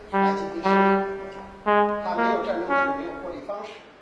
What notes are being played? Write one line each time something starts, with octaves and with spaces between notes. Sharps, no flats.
G3
G3
G#3
A#3
C#4